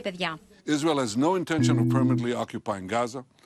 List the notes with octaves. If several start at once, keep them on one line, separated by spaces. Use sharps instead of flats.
B2 B3 E4